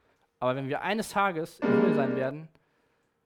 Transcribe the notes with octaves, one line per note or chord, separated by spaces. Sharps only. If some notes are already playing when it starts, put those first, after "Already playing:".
G3 G#3 A#3 D4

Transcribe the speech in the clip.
Aber wenn wir eines Tages im Himmel sein werden,